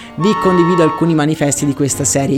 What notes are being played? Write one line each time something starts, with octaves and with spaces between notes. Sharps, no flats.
A4 A#5 C#6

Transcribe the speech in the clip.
vi condivido alcuni manifesti di questa serie.